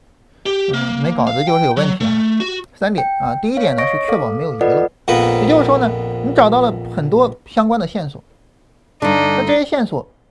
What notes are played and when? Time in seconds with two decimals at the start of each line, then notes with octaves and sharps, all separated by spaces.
0.46 G4
0.74 A#3
1.27 F5
1.47 G5
1.77 F#3
2.01 A3
2.40 F#4
2.98 G5
3.57 C#5 F5
3.78 C#5 D#5 C#6 A#6 D7
4.08 A4 F5 D6
4.61 F4 A4 B4 D5 D#5 F#5
5.08 A#1 F2 A#3 B3 B4
9.02 G2 D3 D4 D#4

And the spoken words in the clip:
嗯，没稿子就是有问题啊。三点啊，第一点呢是确保没有遗漏，也就是说呢，你找到了很多相关的线索，那这些线索。